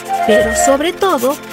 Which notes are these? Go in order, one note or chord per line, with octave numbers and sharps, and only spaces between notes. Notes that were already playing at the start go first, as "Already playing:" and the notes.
G5
F5
D#5
F5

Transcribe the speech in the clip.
Pero sobre todo,